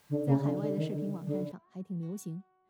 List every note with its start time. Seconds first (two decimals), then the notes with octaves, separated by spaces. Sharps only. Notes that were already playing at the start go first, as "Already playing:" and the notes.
0.10 D3
0.26 C#3
0.43 D3
0.60 D3
0.77 D#3
0.93 D3
1.26 D3